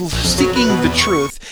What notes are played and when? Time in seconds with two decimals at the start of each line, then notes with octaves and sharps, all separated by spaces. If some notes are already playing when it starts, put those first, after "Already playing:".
0.13 A#1
0.24 F2
0.38 F#3
0.56 B4
0.70 B2
0.84 E2
0.98 C#6
1.14 C#6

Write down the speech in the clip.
seeking the truth,